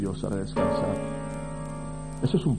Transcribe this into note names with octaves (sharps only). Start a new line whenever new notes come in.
A3 A#3 C#4 G#4 D5